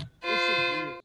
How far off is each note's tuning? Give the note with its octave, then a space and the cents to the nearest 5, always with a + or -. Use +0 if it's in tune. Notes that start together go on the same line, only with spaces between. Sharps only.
F4 +0 C5 -30